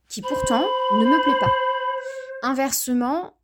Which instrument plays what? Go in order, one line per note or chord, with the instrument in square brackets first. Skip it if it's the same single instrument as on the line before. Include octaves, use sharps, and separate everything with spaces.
[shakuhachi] C5 [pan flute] B5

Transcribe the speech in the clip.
qui pourtant ne me plaît pas. Inversement,